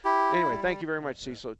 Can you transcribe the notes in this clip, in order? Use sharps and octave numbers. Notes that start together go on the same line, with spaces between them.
E4 G4
G3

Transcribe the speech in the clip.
Anyway, thank you very much, Cecil.